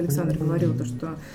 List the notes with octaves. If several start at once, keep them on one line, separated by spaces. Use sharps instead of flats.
C#3
D3
D#3
D#3
D3
A#2
B2